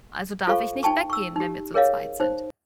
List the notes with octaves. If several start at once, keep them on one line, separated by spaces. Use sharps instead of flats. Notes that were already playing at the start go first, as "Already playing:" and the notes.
F4 A4 C5 F5 C#6
D#4 G5 A5 C#6
C#6 E6
D#4 G4
G#4 A#4 C#5 D#5 F5
D#4 C5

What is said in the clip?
Also darf ich nicht weggehen, wenn wir zu zweit sind.